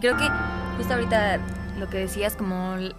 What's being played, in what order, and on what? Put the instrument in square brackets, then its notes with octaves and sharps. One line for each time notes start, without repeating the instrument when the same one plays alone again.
[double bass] G#1 F#2 [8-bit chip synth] C#2 A6 [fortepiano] A2 F6 [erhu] F4